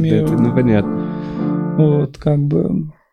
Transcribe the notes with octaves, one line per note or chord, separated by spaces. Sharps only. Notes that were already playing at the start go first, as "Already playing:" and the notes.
D3 F3 A3 D4
D3 F3 A3 D4
D3 F3 A3 D4
C4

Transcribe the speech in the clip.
Нет, это, ну, понятно. Вот, как бы...